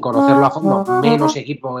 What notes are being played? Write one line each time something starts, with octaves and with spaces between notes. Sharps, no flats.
C#4
G3
F#4
A#3
D#4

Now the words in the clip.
conocerlo a fondo, menos equipo